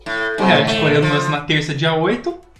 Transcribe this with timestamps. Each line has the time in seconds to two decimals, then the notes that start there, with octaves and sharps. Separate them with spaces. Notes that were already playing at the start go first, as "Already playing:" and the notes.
0.06 A2
0.38 G#2
0.67 A3
1.02 F3